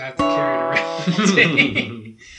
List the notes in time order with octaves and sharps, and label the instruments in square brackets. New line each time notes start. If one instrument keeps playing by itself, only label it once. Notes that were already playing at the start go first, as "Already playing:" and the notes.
[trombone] E3 [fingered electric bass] D4 [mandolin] C#5 [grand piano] E5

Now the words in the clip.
I have to carry it around